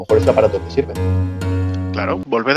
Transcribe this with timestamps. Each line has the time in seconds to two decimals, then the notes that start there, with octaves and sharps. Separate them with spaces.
0.09 F#2
0.22 F#2
0.27 E2
0.95 F#2
1.41 F#2